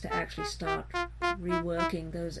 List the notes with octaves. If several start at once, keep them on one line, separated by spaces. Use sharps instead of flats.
A4
G#4
G4
F4
F4
E4
E4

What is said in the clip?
to actually start reworking those